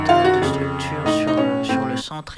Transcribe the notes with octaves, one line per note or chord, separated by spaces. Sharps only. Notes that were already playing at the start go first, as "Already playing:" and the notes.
Already playing: F#2 D#3
F4
F#4
F2 C#3
A2 D#4
D#4
C#4
A2 C4